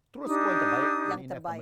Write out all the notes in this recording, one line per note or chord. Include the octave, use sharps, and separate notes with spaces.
D4 D#4 G4 D#6